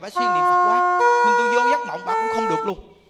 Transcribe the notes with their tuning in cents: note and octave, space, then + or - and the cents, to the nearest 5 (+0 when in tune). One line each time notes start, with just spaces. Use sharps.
F4 +40
B4 -45
A4 +25